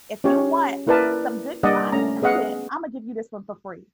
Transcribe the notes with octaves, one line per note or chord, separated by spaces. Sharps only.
C#4 F4 G4 C#5
A#3 E4 A#4 B4 D5 A5
G3 A#3 D4 D5 D#5 F#5
A3 C#4 A#5
B3 G#4 D#5 F5 F#5